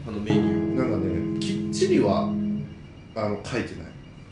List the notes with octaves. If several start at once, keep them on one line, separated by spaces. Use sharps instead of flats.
G#2 D3 E3 G#3 E4 G#4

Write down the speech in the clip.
あのメニューを。なんかねきっちりはあの書いてない